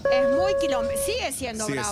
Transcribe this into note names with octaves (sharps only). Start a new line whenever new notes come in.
C#5